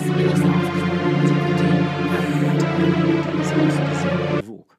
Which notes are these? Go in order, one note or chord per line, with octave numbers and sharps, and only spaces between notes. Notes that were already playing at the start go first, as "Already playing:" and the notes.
Already playing: F#2 D3 F3 F#4
F4
E4
F#2 D3 F3 D#4
C#4
D4